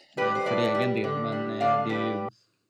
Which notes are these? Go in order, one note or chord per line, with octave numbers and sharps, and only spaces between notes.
G3 G4 B4
C5
A2 B4 D5
G3
D3
G3
D3 D5 F5
G3 G4 B4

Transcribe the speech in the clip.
eh, för egen del. Men eh, det är ju